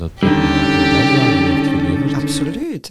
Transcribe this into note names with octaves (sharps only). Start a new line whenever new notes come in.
D3 D#3 G3 C#4 G4 A4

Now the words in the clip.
het een, eh, een bijdrage heeft geleverd. Absoluut,